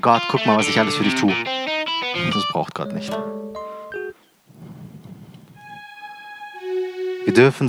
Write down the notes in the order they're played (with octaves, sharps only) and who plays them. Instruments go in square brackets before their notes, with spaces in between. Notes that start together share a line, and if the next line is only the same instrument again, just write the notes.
[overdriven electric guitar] F4
A3
D3
C3
A#2
C4
D#4
E4
B3
F3
D5
[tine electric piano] G#3 C#5
[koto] G3 A3
[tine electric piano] D#5 C6
F#4 G#4 G6
[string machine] G#5
F#4